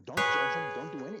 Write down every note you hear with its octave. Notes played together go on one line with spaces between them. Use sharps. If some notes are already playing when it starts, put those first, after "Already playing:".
G#4 B4 C#5